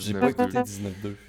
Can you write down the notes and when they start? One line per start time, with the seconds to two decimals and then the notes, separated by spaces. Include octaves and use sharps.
0.21 B3
0.38 B3
0.55 B3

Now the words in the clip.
j'ai pas écouté 19-2.